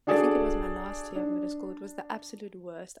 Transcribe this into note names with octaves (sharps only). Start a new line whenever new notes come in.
D4 F#4 G#4 A4 D5
D4